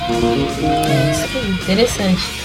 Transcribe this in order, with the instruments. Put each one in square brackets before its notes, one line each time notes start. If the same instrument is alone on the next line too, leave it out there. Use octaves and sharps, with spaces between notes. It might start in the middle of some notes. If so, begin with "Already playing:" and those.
Already playing: [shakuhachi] F5
[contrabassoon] A#2
A#2
C#3
[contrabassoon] D#3 [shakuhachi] F5
[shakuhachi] E5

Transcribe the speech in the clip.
É isso aí, interessante.